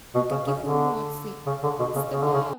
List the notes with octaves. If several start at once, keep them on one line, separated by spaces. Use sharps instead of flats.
B2
C#3
C#3
D3
C#3
D3
B2
C#3
C#3
D3
C#3